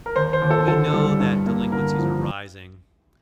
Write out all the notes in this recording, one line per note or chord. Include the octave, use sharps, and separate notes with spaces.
A#4
D#2 C5
C5
D#2
A4
D3 A4
G3
G2
A#3
D3 A#4
F3